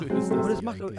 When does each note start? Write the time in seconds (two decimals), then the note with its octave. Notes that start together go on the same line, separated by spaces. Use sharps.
0.10 F#3 G#3 C4
0.31 C3 A3